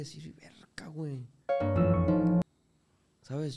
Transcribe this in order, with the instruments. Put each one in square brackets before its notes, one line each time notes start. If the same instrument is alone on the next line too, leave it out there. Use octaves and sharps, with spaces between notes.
[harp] C#5 [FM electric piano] F5
[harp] G2 A#3
[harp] A1 [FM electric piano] F#2 F3 E6
[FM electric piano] F2 C#6
[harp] F3 [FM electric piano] D#4